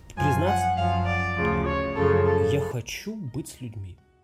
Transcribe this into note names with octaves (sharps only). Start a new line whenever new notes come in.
F#2 F3 G#5
F#5
F#2 F3 F5
D5
D2 C#3 F3
C#5
F#2 C#3 F3 A4
A4